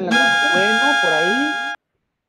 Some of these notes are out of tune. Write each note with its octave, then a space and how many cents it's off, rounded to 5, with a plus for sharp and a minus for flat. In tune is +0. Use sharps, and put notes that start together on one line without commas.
F5 +0 G#5 -20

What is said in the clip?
en el lado bueno, por ahí.